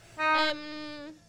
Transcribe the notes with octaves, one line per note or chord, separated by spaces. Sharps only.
D#4